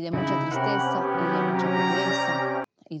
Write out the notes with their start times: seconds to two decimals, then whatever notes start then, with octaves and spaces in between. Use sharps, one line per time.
0.13 C#3 D#4 E4 B5
0.52 C3 C#4 G4 A#4 F#5 B5
0.85 B3
1.15 F#3
1.54 A#5
2.06 D5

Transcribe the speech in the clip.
de mucha tristeza, y de mucha pobreza, y